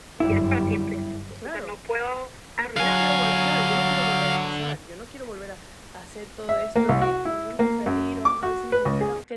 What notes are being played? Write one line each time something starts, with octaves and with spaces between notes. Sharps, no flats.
G1 F#2 G3 E4
D3 F#3 F5 G#5
E5
A#3
C2
F#4
E4
A#3
F#2
D6
F#4
B4
C#2
G#4